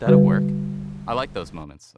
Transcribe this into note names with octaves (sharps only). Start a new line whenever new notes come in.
D3 G3 F#4 B4